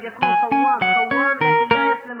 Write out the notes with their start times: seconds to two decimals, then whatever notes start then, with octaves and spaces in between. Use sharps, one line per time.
0.22 F#3 G#5
0.52 C#4 G#5
0.81 F#3 F#5
1.11 C#4 C#5
1.41 D#3 A#4
1.71 A#3 C#4 A#4